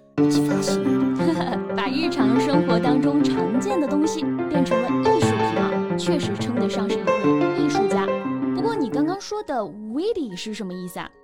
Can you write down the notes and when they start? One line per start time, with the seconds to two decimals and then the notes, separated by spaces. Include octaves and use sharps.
0.18 D3
0.35 D3
0.51 G3
0.67 G3
0.85 C3
1.01 C3
1.19 F3
1.35 F3
1.52 G3
1.69 G3
1.86 C3
2.03 F4
2.19 C3
2.36 A4
2.53 F3
2.69 F3
2.86 D3
3.04 D3
3.20 C3
3.37 A4
3.54 G3
3.70 C5
3.88 G3
4.04 A4
4.22 C3
4.39 F4
4.54 F3
4.71 C5
4.89 C3
5.05 A4
5.22 A2
5.39 A4
5.56 G3
5.72 G3
5.90 F3
6.06 F3
6.23 A2
6.39 A2
6.57 G3
6.73 G3
6.90 A3
7.07 C5
7.24 D3
7.41 F4
7.58 D3
7.75 G4
7.91 G3
8.08 C5
8.25 C3
8.42 C3
8.59 D3
8.75 A4
8.92 D3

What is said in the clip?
It's fascinating. 把日常生活当中常见的东西变成了艺术品啊，确实称得上是一位艺术家。不过你刚刚说的 witty 是什么意思啊？